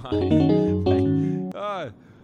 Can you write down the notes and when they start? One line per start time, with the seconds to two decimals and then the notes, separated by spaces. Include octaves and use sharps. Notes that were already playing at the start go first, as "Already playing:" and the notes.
0.12 F#2 D#4 G#4
0.21 C#4 F#4
0.30 D#3 A#3 D#4
0.40 C#4 F#4
0.49 F#3 D#4 G#4
0.68 F#2
0.86 G#2 C#4 F#4
1.05 D#3
1.23 F#3